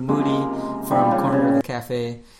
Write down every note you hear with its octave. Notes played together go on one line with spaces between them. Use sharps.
C#2 C3 F3 G#3 A#3
A#2 F3 G3 C4 D#4
C#3
C#3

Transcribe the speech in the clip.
Moody from Corner of the Cafe,